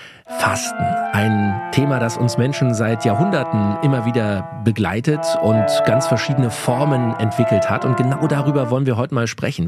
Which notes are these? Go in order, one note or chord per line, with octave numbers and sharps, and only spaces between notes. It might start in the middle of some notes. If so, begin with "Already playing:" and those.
B3 E5
A3 F5
G5
F3
E5
D5
E5
E3 F5
E3 E5
D3
E3
D3
E3 G5
F5
F3 E5
G3 F4
A3 D4